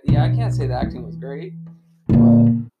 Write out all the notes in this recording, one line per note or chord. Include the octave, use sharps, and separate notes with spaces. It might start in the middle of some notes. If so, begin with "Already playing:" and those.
B1
E3
A#2 D3